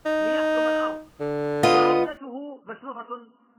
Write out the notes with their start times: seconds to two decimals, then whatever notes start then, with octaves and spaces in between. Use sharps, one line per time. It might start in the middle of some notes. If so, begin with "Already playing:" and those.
0.06 D#4
1.20 D3
1.63 B3 F4 D#5